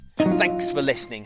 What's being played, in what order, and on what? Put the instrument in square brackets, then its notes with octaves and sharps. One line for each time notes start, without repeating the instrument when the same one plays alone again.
[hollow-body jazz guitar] D#4
F#3
F4